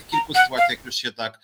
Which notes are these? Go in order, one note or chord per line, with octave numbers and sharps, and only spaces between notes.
A#5
F#5
F5